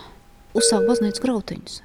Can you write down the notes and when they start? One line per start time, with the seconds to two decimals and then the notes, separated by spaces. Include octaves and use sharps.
0.58 A#4
0.76 A#4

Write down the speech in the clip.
Uzsāk baznīcas grautiņus